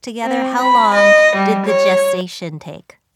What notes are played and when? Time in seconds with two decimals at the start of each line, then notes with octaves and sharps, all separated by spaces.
0.24 C4
0.60 B5
0.94 D#5
1.36 G3
1.66 C#5